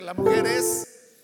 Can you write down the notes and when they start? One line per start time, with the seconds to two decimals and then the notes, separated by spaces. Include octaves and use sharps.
0.18 G3
0.26 A4
0.34 F4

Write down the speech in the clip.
La mujer es